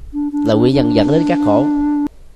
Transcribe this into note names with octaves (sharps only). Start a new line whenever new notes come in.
D4
D4
D4
D4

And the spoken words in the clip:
là nguyên nhân dẫn đến các khổ.